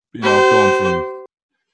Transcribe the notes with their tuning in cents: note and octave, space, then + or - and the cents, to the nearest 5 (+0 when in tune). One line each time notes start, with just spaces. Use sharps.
G4 -45 C5 -20